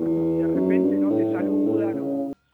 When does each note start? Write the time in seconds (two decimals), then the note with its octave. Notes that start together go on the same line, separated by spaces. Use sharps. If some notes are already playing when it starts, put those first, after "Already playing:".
Already playing: E2
0.54 F#2
0.83 G2
1.10 A2
1.38 G2
1.66 A2
1.93 C#3